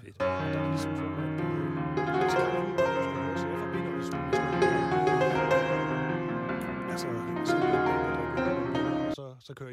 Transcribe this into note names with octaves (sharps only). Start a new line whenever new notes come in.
F#2 C#4
D#3
F#2
D#3
F#2
D#3
F3
C#3
D#2
D#2 G#4
F4
F#4
F3 G#4
A#4
C#3 C5
F3
C#3 C5
A#4
F#2
F#2
F3
C#3
F3
C#3
D#2
D#2 G#4
F3
G#4
C#3
D#3 F#4
C3 G#4
C5
C#2 A#4
C#2 C5
D#3
C3
F3
A#2
C2
C2
F3
A#2
F3
D#4
C#3 F4
F#4
D#2
G#4
D#2 A#4
F3
C#3
C4
F3 C#4
C3
D#4
C#2